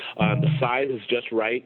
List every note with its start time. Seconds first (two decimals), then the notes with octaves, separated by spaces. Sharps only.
0.21 F3
0.28 C3 D#3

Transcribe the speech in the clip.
Um, the size is just right.